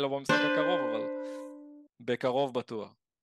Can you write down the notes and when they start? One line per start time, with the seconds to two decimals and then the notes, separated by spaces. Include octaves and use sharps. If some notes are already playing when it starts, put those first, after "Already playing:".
0.29 D4 B4 C5